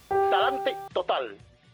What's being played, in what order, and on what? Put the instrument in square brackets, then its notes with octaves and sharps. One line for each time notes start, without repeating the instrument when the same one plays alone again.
[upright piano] G4